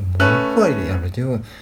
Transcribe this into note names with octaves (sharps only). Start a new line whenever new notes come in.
A3 C#4 B4 F#6